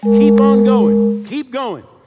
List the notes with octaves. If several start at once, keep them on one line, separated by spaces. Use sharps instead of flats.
G#3 A#4